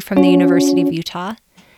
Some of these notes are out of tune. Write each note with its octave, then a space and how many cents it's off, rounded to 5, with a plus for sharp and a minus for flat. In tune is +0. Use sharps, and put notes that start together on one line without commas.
C#4 +35 F#4 -30 C#5 +0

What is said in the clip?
from the University of Utah.